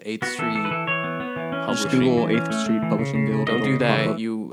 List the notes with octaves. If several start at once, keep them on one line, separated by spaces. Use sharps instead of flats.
B3 F#4
E3 A4
E3 A4
B4
E3 A4
E3 C#5
B3
B3
E3
C#4
C#4
E3
E3
E3
C#4
A3
A3
E3
C#3
C#3
C#3
C#3 D#5
C#3
C#3
E3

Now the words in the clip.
Eighth Street Publishing. Just Google Eighth Street Publishing Guild. Don't do that. You